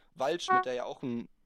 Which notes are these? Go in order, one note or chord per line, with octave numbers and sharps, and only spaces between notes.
F#4